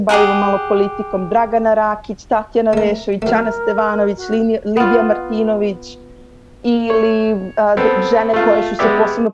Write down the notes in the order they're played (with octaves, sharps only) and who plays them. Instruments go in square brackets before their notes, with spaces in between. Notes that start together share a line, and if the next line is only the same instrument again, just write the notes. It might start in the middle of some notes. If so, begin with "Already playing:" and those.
[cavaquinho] G4 G#4 A#4 F#5
[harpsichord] A3 A#4
[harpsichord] F#3 A3 [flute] A#4
[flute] F#4
[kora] B3 F4
[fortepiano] C#5
B3 C4 A4
A3 F4
G#3 B3 G4 D5 E5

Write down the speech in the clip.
bavimo malo politikom, Dragana Rakić, Tatjana Vešović, Ana Stevanović, Lidija Martinović, ili a, žene koje su se posebno